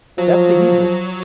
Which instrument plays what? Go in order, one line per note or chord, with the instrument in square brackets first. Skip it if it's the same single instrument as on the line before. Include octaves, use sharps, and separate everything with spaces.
[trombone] F3 [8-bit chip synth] F#3